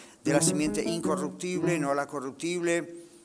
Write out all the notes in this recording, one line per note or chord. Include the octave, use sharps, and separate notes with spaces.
D#3
E3
F#3
G#3
A3
F#3
D#3
E3